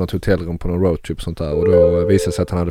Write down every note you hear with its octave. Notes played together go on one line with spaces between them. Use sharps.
A4
A4
C5
A4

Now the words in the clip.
något hotellrum på någon roadtrip sånt där och då visade det sig att han hade